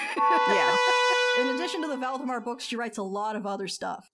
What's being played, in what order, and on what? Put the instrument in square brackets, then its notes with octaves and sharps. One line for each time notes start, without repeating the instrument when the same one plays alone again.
[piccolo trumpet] B4 [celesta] A5 C#6